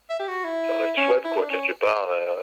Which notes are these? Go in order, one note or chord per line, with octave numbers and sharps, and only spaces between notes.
E5
G4
F#4
E4
C#4
E4
D4
C#4